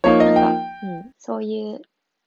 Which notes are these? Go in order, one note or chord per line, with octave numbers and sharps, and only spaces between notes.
F3 A#3 D#4 C#5
D#5
G5